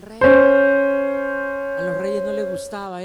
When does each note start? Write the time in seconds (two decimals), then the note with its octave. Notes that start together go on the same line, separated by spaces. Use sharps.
0.21 C#4 C5